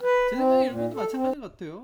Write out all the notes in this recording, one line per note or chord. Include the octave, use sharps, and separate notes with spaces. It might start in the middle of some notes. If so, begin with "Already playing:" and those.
B4
C4
A#2
A4
C4